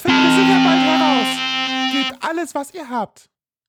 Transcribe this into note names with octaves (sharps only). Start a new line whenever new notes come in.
C4 A5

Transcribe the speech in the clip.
finden wir sicher bald heraus. Gebt alles, was ihr habt.